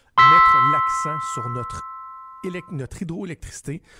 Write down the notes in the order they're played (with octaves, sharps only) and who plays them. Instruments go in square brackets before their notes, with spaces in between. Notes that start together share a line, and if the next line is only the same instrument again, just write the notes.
[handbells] C6 E6 B6